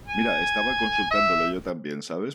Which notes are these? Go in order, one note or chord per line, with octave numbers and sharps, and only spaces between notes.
G#5
E5